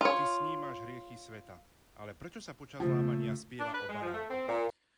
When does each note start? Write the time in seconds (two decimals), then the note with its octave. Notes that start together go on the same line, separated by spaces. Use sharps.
0.01 F4 C#5
2.80 C#3 F3 A3
3.59 D4
3.74 B4
3.89 G#3
4.02 F3
4.14 A3
4.30 C4
4.48 A#2